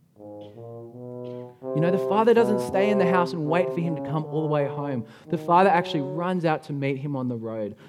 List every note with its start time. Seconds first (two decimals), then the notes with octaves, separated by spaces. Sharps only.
0.17 G#2
0.54 A#2
0.91 B2
1.63 C3
2.36 B2
2.72 C3
3.45 C3
3.81 C#3
4.17 D3
5.26 D#3
5.62 F#3